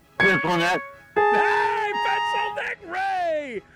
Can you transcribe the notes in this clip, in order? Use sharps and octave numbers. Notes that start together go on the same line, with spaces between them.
C#5 G#6 C#7
G#4 A5
A#5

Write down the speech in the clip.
Pencil neck. Hey, Pencil Neck Ray!